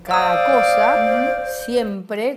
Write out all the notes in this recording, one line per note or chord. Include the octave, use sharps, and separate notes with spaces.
C5 D5 F5 D#6 E6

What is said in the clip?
cada cosa, siempre